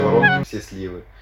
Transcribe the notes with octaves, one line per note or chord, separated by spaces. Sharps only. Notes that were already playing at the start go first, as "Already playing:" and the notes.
Already playing: C#3 F#3
G#5
F#5